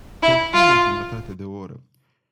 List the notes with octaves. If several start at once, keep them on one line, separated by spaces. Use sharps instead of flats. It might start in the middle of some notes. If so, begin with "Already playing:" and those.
E4
F4